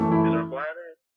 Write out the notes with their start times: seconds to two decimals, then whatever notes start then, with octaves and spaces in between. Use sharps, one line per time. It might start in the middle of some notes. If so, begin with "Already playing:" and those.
Already playing: F#2 E3 A3
0.12 E4